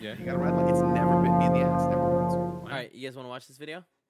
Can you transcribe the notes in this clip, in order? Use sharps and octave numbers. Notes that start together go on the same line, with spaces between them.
F#1 F3